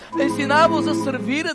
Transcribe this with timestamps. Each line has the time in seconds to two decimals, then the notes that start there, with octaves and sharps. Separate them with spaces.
0.14 A2 F3 G#3 C4 E4
0.68 E4